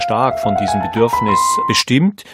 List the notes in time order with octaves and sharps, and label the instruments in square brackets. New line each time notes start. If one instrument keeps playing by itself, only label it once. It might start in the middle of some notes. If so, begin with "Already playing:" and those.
Already playing: [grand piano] F5
E5
F5
F#5
G#5
A5
A#5
B5
C6